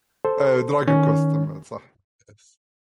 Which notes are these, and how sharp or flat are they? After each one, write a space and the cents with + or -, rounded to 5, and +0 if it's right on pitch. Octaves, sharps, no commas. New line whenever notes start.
A4 +0 C5 +0
D#3 +0 C#4 +10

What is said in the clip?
دراجون كويست صح.